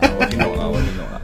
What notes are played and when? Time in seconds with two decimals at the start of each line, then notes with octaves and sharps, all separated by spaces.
0.04 G2
0.20 G#3
0.34 F2
0.45 A4
0.61 G#3
0.73 C3